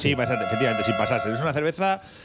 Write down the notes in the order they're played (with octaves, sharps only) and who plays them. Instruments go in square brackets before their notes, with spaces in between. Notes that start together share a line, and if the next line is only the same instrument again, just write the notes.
[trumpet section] C#5 E5 F5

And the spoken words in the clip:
Sí, bastante, efectivamente, sin pasarse. Es una cerveza